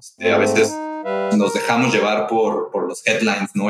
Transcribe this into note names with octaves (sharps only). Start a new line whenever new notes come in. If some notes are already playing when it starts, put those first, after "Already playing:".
G#2 A3 C4
D#4
G3 B4 E5 F5
A#4